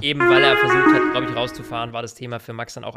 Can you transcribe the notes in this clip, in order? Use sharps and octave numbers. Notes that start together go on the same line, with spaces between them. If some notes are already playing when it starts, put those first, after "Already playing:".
F4
G#4
G#4
F#4
D#4